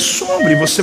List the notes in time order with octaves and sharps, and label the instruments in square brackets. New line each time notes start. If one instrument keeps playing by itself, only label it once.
[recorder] C#5
D#5